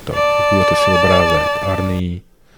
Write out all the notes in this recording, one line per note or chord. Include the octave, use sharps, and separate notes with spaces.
D5 A5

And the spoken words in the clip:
to. Vygooglete si obrázek Arnie,